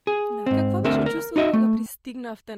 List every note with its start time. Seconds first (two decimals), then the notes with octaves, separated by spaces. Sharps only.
0.07 G#4
0.46 G#2 C4
0.84 D2 D3 C4 A#4 E5
1.06 A#4
1.36 D#4 F#4 D#5 E5
1.53 A3